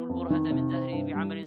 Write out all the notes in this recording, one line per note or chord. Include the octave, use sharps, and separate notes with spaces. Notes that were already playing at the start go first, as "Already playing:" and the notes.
Already playing: B3
F2
D#3
C3
C4
G2
G3